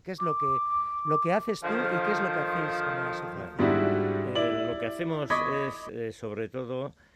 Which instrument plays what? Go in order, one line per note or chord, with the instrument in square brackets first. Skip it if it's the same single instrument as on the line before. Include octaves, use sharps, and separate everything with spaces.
[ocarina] D6
[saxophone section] D3 D#3 F3
[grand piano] G#2 G3 D4 E4 F#4
E4 D5 F#7
D#5 B5 C#6 D6 G#6 B6